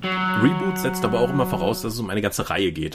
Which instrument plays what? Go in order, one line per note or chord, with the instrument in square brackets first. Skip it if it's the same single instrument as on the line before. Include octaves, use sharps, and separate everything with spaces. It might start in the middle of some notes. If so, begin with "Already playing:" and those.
[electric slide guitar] F#3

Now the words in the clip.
beginnen. Reboot setzt aber auch immer voraus, dass es um eine ganze Reihe geht.